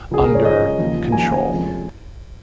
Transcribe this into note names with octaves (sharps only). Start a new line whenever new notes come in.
C#2 C#3 G#3 G#4
A#4
C#5
C#2 C#3 G#3 D#5
D#2 C#3 F3 A#3
D#2 C#3 F3 A#3 G#5
F1 F2 F3 G#3 C#4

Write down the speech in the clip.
under control.